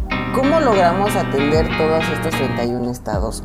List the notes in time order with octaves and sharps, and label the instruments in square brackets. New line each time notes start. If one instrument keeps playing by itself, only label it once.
[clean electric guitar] B2 G3 C4 D#4
B2 G3 C4 D#4
B2 G3 C4 D#4
B2 G3 C4 D#4
A#2 F#3 A#3 D#4 G#4
A#2 F#3 A#3 D#4 G#4
A#2 F#3 A#3 D#4 G#4
A#2 F#3 A#3 D#4 G#4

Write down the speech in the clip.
cómo logramos atender todos estos 31 estados.